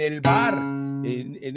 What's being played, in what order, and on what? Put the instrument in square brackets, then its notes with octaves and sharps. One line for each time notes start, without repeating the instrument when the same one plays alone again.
[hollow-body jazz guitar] C#3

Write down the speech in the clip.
el bar en,